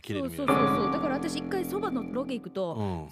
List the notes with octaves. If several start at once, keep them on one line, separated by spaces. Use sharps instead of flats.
F1 D3 G#3 C#4 D6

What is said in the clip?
綺麗にそうそうそう、ん。だから私一回そばのロケ行くと、うん。